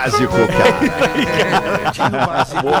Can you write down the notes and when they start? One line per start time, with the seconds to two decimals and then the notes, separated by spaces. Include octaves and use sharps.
0.13 G#4
0.19 F#3
0.33 A#4
0.47 F#3
0.54 B4
0.73 D#3
1.01 D#3
1.28 G#3
1.56 G#3